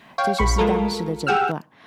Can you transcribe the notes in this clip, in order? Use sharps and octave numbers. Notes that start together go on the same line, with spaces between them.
C#5 F5 G5
A#1 B5 C#6
G#3 F4 A4 A#4
G4 G#4 F#5 G5 E6 F6